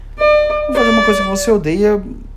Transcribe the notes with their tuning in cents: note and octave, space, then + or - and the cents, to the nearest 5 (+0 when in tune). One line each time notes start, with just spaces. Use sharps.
D5 +40
D5 -25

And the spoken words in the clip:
fazer uma coisa que você odeia